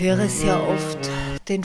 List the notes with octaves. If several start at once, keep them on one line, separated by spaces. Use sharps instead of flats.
B2
D#3
D#3
C#3